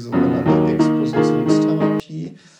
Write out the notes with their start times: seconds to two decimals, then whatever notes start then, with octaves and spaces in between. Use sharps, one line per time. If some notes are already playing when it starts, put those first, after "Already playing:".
0.12 F#2 C#3 F3 B3
0.46 D#2 D#3 F#3 A#3 D#4
0.79 D#3 A#3 D#4
1.13 D#3 A#3 F4 G#4
1.46 D#3 G#3 D#4
1.80 D#3 G#3 D#4